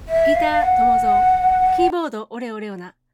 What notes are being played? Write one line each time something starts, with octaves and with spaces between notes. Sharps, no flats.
E5
F5
F#5